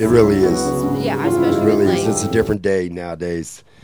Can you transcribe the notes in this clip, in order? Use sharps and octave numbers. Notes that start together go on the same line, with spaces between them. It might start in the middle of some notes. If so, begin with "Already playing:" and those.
C#2 E4
F#3
B3 F#4
C#3
G#2
G3
E3 F4
E4
G#2 D#4
G3 F4
E3 G4
C3 A4
C3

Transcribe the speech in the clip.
It really is. Yeah, especially It really with, is. like- It's a different day nowadays.